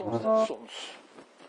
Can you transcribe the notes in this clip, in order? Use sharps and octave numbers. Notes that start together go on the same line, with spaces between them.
G#2
A#2
A2
A3